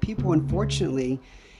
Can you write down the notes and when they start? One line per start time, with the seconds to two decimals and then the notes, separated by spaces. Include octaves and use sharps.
0.18 D2 C#3 B3
0.49 C#2 C#3 A3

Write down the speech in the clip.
people unfortunately